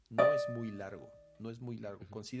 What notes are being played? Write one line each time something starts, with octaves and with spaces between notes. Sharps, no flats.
D5 D#5